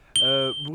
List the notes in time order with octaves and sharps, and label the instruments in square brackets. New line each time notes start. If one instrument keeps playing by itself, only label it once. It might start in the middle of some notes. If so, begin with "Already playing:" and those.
[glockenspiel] G7